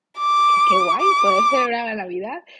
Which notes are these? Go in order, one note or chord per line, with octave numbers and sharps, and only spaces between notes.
D6
D6